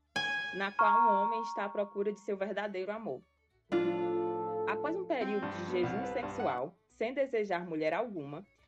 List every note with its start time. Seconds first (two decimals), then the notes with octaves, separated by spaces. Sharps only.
0.16 G#5
0.79 A#5 C#6 F6
3.72 A2 F3 D4 F4 A4
5.21 C4
5.42 G2
5.68 B3
5.83 C2
6.03 B4
6.23 G2
6.39 F#5